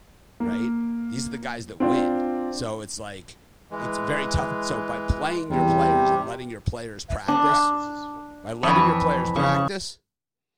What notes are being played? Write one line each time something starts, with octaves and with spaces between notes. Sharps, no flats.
A#3
C4 D4 F4 D5
E3 G#3
E2 C3 G3
D4
F2 E3 C#6
C#3 C#6